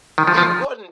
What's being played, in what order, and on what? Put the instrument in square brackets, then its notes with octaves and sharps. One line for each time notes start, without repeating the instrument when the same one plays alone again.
[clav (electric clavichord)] D#3
F3
F3